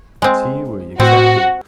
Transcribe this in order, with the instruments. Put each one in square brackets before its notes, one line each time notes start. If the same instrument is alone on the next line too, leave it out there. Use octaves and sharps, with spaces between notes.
[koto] G#3 C4
[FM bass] A2 [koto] C4 [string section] F#4